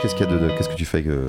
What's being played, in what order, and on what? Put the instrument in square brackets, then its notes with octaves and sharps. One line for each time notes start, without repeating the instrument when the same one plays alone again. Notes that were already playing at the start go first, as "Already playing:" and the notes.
Already playing: [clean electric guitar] B4 D#5
F#2
E3
D#2 B4 D#5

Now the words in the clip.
Qu'est-ce qu'il y a de, qu'est-ce que tu fais